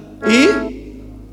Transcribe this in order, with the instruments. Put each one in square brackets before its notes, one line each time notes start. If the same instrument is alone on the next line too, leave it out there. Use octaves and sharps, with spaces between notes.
[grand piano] A3 E4 A4 [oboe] C#4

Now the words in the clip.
e